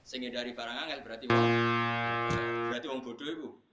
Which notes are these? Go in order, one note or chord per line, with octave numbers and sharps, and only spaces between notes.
A#2